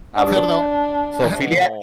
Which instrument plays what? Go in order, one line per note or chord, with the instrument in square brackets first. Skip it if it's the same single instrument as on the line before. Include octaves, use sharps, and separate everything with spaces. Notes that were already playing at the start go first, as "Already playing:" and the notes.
[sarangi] D4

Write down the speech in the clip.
Hablo, Cerdo, zoofilia No.